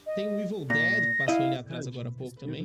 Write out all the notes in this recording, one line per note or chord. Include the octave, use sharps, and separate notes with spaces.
D#5
A#2 A#6
E4 D#5 F5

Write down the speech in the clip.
Tem o Evil Dead, que passou ali atrás é, agora há pouco também.